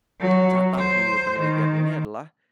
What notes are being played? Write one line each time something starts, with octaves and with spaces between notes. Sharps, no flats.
F#3
C5
D#3